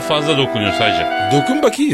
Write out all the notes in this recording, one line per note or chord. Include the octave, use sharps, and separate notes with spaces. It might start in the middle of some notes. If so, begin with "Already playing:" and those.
Already playing: G3 B3 E4 E5
F5
F#5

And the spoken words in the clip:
fazla dokunuyoruz hacı. Dokun bakayım